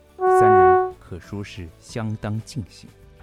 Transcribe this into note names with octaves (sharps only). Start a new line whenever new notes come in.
F#4